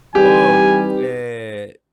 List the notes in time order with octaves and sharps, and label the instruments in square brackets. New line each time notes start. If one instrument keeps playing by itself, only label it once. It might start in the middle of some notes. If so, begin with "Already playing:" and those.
[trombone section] E3 G3 [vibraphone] C4 D#4 B4 [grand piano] G4 [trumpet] G#5